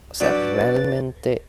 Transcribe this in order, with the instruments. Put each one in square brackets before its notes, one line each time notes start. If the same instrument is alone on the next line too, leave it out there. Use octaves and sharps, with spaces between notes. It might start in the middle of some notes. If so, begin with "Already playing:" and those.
[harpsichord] F#3 G4 D6 [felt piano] D4 [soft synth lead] B4 [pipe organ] A6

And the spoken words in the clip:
O sea, realmente